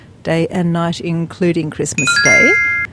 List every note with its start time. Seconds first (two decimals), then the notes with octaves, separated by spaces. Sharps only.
1.98 D#7
2.07 F6
2.16 G#6
2.25 C7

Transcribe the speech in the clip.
day and night, including Christmas Day.